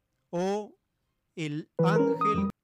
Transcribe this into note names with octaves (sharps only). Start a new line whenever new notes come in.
E3 B4
C#4 A#4
D#6
F2 G3